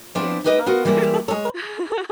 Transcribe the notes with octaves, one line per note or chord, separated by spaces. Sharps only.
F3 B3 C4 D4 E4
D#4 E4 G4 B4 D5 D#5
B3 F4 F#4 A#4
E3 G3 G#3 A#3 E4
G#3 C#5